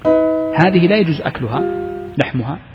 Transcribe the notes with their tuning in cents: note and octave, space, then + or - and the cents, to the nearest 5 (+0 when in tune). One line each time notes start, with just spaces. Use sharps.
D#4 +40 B4 +10
G3 +0 F4 +15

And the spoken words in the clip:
هذه لا يجوز أكلها لحمها